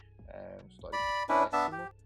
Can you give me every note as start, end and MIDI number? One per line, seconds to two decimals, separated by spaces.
0.93 1.23 74
0.93 1.23 83
1.29 1.44 61
1.29 1.44 62
1.29 1.44 64
1.29 1.44 71
1.53 1.67 59
1.53 1.67 62
1.53 1.67 76
1.53 1.67 81
1.72 1.87 67